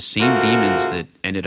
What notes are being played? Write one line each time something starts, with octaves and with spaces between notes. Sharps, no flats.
G#2 C#3 A3 A#3 F4 F#4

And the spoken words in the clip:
same demons that ended